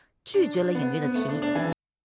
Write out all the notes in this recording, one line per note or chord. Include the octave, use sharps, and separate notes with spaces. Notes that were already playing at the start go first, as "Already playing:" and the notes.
D4
D4
B3
B3
A3
D4
D4
E3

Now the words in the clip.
拒绝了影月的提议。